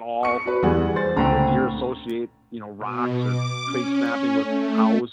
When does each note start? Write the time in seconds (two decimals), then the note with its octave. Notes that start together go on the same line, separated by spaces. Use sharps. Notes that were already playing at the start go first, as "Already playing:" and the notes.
0.23 C#6 C#7
0.46 F#4 B4
0.63 E2 G3 G#4 F#5
0.96 C5 A6
1.17 C#2 A2 D3 C4 A#5
2.80 B2
3.17 D6
3.65 C#4
4.41 A3